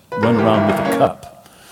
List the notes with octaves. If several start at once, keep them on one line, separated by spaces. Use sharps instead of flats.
B4
G1 A#4
E3 G4
G2 E4
G1
A#3 C#4